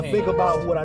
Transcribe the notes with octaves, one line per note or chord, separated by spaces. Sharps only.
A#4
A#4
D5